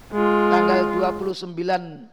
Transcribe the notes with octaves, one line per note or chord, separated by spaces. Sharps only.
G#3 F4